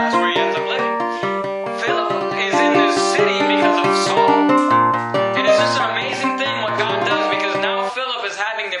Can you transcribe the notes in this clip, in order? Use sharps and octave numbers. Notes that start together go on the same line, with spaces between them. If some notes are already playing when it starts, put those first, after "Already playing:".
Already playing: A#3
F4 C5
G3 A#4
G3
A#3
F4
G3
G3
A#3
F4 G#4
G3
G4
G3
D4 F4
F4 G4
G3 G4
G3 G#4
D4
F4
G3 G4
G3
A#4
D4
C4 C5
A#2
A#2
G3 D5
C4
D#5
A#2
A#2 G5
G3
G5
C4
A#2
A#2
G#4
G3
F4
D#4 G4
G3
G3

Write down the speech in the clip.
That's where he ends up living. Philip is in this city because of Saul. And it's just an amazing thing what God does because now Philip is having the